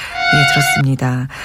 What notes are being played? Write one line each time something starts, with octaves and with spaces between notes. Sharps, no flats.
F5 F#5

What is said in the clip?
예, 들었습니다.